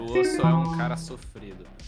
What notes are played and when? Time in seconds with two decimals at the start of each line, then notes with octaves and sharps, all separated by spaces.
0.15 F#4
0.25 D#4
0.34 F4
0.43 E3